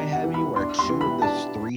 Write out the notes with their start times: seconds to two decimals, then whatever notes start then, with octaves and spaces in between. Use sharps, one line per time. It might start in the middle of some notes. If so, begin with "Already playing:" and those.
Already playing: D4 A#5
0.12 F#5
0.24 E3
0.34 B5
0.56 D4 C6
0.79 C6
0.90 E3
1.01 B5
1.22 D4 A5